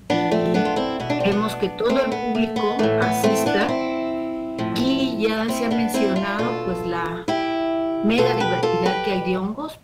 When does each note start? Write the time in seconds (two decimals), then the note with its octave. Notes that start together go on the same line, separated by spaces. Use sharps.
0.10 B3 D4
0.31 A3 C4
0.54 B3 D4
0.65 F4
0.76 C4 E4
1.00 B2 E4
1.10 D4
1.20 C4
1.32 B3 D4
1.89 A3 C4
2.12 B3
2.35 A3
2.56 B3
2.79 A2 E3 A3
3.02 B3
3.23 A3 C4
3.46 B3 D4
3.61 F4
3.68 C4 E4
4.58 A2 F3
5.48 C4 E4
5.71 B3 D4
5.94 C4 E4
6.16 D4 F4
6.39 B2 F4 A4
7.28 E4 G4
8.18 B2 F4 A4
8.40 G4 B4
8.63 F4 A4
8.85 G4 B4